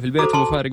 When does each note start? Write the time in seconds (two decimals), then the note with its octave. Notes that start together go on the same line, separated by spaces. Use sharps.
0.19 F#4 A4 C5 A#5 D6
0.33 A5 C6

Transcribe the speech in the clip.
في البيت ومفارق